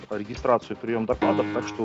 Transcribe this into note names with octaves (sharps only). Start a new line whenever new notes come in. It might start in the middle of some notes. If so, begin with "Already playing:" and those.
G#2